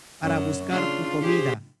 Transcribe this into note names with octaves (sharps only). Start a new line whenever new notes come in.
F#2
C#3 D4 F4
G4 G#4 C5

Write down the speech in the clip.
para buscar tu comida